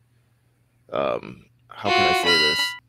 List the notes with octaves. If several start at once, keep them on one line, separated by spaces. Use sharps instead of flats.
F4 F#4
B5 F6